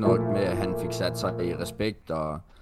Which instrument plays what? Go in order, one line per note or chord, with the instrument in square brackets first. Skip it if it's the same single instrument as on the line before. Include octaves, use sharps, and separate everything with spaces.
[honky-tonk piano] A#2 F3 A3 A#3 E4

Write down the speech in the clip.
noget med, at han fik sat sig i respekt og,